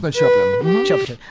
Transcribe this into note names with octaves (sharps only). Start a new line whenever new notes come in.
B4
G4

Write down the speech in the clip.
точно Чаплин. Мгм. Чаплин.